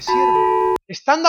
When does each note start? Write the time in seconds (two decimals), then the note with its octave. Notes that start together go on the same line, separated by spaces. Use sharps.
0.07 F#4 A5 B5
0.35 A4
0.61 F#4